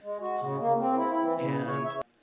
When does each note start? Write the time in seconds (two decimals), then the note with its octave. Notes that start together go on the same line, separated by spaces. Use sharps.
0.01 G#3
0.21 F#4
0.41 C#3
0.60 A#3
0.80 C4
0.95 E4
1.21 E3
1.40 C#3
1.67 C#5
1.85 E5